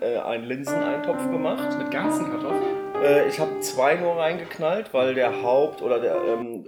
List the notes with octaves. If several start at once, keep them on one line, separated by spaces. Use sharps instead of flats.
D4
C4
D4
D#4
G4
G#4
G4
G4
F4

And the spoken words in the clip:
äh, einen Linseneintopf gemacht. Mit ganzen Kartoffeln? Äh, ich habe zwei nur reingeknallt, weil der Haupt- oder der, ähm,